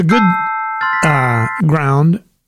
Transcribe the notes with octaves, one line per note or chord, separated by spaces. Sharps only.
A5 E6 G6 C7
C6 F6 A6
B6
C7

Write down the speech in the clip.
a good uh, ground